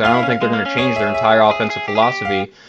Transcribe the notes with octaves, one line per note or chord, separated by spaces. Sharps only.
F4 F5
E4
C#4
G#3
A#3
C#4
G#4 C#5
E5
E5
G#4
G#4
G4
G#4
G4
F5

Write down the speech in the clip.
I don't think they're going to change their entire offensive philosophy